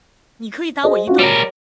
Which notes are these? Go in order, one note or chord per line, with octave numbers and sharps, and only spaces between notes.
G#4 C5 D#5
C#4 F4 F#4
G3 A#4 C#5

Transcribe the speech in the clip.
你可以打我一顿，